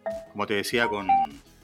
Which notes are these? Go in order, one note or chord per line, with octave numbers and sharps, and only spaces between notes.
E5
A#5
G5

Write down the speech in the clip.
como te decía, con,